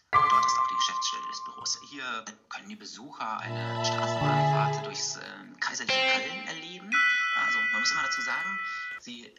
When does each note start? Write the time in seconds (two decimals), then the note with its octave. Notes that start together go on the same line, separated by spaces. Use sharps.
0.13 C6 D6 B6
3.37 A#2 E5 A5 B5
4.21 D3 G#4
5.90 C4
6.92 E6 F#6 B6 D#7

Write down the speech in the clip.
Und dort ist auch die Geschäftsstelle des Büros. Hier können die Besucher eine Straßenbahnfahrt durchs äh, kaiserliche Köln erleben. Also man muss immer dazu sagen, sie